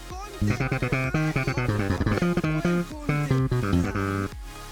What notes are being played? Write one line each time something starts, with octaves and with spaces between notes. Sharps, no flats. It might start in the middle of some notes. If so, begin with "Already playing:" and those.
G#2
B2
C3
C3
B2
C3
D#3
C3
C3
B2
G#2
G2
F2
F2
G#2
G2
F3
F3
D#3
F3
D3
C3
B2
G2
F2
G2
G2